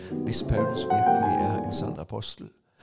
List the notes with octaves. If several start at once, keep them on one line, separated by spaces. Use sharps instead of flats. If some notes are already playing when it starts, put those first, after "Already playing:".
Already playing: F#2
D#3 G3 B3
F2
C#3 E3
A2 C5
F#3 A3 C4
F2 F#5
C3 F3 A#3 G5
G#2 G#5
F3 A#3
E2
C3 D#3 G3